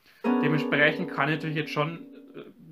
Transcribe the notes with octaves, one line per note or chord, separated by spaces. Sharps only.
B3 C#4 D4 G#4 A#4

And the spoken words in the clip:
dementsprechend kann ich natürlich jetzt schon ein äh,